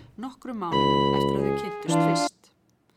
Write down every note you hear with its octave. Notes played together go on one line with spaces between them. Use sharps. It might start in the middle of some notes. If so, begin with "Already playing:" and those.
C#2 B5
G#4
E3 D4 F4